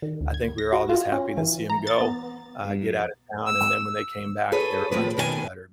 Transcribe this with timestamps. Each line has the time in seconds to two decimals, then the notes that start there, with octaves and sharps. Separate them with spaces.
0.02 D#3
0.21 D2
0.34 G#6
0.58 A#6
0.73 F#4
0.89 F4
1.12 C#4
1.37 E3
1.70 A#5
1.87 A6
2.01 B3
3.46 E6
4.52 G#4 A4 B4 C#5
4.92 D#2 A2 F3 B4
5.17 B2 D#3 C5 G#5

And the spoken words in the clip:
I think we were all just happy to see them go, uh, mm. get out of town, and then when they came back, they were much much better.